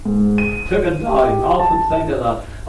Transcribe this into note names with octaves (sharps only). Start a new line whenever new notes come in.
G#2
D#7
G4
A5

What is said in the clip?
Took it down. Often think of that.